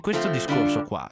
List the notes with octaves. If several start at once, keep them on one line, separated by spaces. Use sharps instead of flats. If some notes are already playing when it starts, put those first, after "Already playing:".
F3 A3 C4
D3 G3 D4 F4